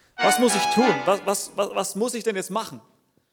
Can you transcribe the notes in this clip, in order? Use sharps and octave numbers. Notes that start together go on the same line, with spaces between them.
A#3 D4 F4 F#5
G3 B3 E4 G4 G#5
B3 D4 F4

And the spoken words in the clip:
Was muss ich tun? Was, was, was, was muss ich denn jetzt machen?